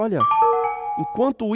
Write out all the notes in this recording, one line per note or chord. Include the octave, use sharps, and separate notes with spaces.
D6
A5
A#4
F#5
G#5